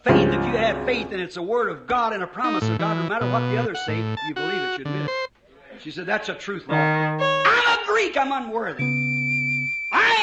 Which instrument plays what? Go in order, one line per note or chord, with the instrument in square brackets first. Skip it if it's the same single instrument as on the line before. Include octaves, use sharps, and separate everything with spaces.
[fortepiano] G#1 C#2 G2 F3
[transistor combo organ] D#4
A2
E3
B2
F#5
A2
A5
F#4
D3
C5
[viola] D#3
C#5
[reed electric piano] C#3 B3 [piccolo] D7